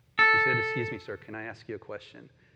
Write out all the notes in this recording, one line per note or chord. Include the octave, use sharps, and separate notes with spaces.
A4